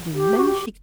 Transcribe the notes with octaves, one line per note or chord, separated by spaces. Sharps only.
G4
F#4
G4